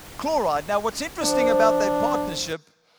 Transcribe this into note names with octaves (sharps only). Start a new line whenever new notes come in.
F3 D4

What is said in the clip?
chloride. Now, what's interesting about that partnership